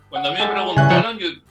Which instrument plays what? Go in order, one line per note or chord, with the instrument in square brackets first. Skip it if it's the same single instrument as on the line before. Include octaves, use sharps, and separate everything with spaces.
[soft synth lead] F#5
[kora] G#3 G4 A4
[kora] G2 E3 C#4 [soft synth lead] C#3 [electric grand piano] G#5 F#6
[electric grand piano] F3 [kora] F#3 [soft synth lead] C#7